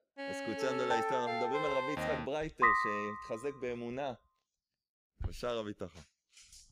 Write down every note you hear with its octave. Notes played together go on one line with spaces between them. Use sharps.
C#4
A4
G5 A5
A4 F5
C5
D#2 C4 D#5
C6 D6 D#6 A#6 B6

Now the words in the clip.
escuchando la historia. אנחנו מדברים על רבי יצחק ברייטר, שהתחזק באמונה בשער הביטחון.